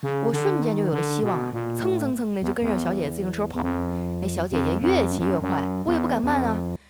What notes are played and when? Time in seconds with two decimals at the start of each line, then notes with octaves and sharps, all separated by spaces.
0.03 C#3
0.33 D3
0.62 D#3
0.93 D3
1.23 B2
1.53 A#2
1.82 A2
2.42 E2
2.62 E2
3.54 E2
3.62 F2
4.51 F2
4.82 F2
5.11 F#2
5.18 F2
5.26 F#2
5.42 F#2
5.86 E2
6.23 E2
6.31 F2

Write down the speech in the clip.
我瞬间就有了希望啊，蹭蹭蹭的就跟着小姐姐自行车跑。那小姐姐越骑越快，我也不敢慢啊。